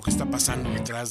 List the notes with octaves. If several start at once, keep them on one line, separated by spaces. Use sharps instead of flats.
D#2 G3 A#3 D4
C4 C#4
E2
F#1 E2
A1 F#2 D3